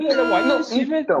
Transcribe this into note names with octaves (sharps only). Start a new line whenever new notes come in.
E4 F6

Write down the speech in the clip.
Ele é wide Não, receiver então.